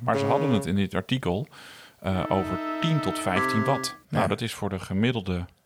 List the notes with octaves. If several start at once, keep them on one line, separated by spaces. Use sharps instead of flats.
C#3
D#4 A4 E5
C3 D6 G#6 B6